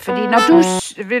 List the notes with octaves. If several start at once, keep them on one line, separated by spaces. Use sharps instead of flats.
B3
A4
F#3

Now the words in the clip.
Fordi når du...